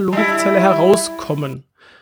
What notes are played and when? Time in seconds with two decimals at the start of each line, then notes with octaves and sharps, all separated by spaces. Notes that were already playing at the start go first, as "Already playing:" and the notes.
0.13 G3 E4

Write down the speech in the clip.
Logikzelle herauskommen,